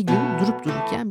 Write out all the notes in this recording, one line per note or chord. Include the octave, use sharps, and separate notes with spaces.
B2 F#3 A3 B3
A2 E3 A3